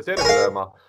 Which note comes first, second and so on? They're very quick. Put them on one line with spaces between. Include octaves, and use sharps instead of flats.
C#5 G#5 A#4 F5